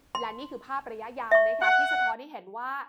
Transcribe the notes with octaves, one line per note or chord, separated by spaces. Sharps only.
C6
E5 C#6
F#5